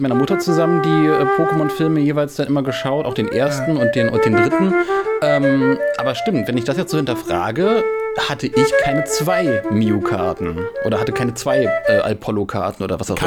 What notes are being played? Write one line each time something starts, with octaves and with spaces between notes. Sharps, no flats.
G4
F4
G4
E5
G4
A4
A#4
C#5
D5
E5
D5
C#5
A4
F4
E4
F4
G4
A4
E5
C#5
A#4
D5
D5
F5
E5
F4
F4
G4
E4
F4
A4
A4
C#5
F5
E5
A4
E5
C#5
E4
F4
F4
G4
A4
A#4
C#5
A4
G4
D5
E5
D5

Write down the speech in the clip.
meiner Mutter zusammen die äh, Pokémon-Filme jeweils dann immer geschaut, auch den ersten ja. und den und den dritten. Ähm, aber stimmt, wenn ich das jetzt so hinterfrage, hatte ich keine zwei Mew-Karten oder hatte keine zwei äh, Apollo-Karten oder was auch Kann